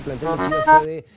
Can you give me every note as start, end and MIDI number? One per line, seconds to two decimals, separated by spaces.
0.24 0.34 52
0.37 0.47 42
0.51 0.63 75
0.67 0.77 63